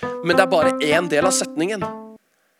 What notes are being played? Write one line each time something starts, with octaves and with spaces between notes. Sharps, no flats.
B3
C4
C4
D4
C4
A3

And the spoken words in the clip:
Men det er bare én del av setningen.